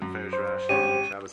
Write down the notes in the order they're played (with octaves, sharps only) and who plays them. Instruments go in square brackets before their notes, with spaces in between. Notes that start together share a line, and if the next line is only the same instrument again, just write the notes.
[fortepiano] F#2
[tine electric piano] C5
[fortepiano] G#1 C#4 C#5 [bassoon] G4 [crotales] D#7